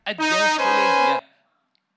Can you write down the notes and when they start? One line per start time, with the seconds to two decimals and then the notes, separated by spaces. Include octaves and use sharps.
0.18 D#4
0.57 C#4 B4 C5 G#5